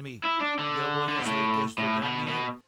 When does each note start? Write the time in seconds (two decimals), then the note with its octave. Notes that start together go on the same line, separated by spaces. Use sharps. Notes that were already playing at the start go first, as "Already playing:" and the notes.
0.25 E4
0.41 D4
0.59 D3
1.08 D3
1.18 B2
1.26 A2
1.78 A2
2.03 B2
2.28 B2